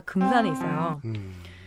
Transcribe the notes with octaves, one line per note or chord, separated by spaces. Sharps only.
C4
C4
F3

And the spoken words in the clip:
금산에 있어요.